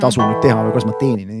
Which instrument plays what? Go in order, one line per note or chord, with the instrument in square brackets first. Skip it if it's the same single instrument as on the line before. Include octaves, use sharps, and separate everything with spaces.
[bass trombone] E3 [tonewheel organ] A4 B4 [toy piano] D#5 C#6 [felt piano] F#5 G5 B5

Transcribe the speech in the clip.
tasu nüüd teha või kas ma teenin.